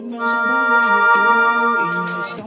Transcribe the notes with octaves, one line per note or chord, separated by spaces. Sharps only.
A#4 D#5 D6 F6